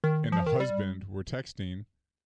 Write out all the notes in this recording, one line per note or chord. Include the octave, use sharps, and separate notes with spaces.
D#3
F3
D#3
G3